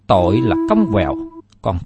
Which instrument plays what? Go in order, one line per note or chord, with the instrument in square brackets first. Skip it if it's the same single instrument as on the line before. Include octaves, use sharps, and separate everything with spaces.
[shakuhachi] E4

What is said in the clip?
tội là công vẹo, còn